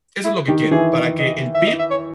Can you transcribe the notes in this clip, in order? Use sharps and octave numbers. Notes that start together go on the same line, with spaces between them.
E4
D#3 G4
E3 G#4
D#5
E5
D#5
E5
C#5